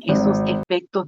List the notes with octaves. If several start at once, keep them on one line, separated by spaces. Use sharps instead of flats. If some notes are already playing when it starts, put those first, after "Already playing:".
G#1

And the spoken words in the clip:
esos efectos